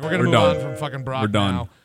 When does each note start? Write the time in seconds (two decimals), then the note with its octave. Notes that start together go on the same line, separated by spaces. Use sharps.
0.03 D#3
0.37 F3
0.41 D#3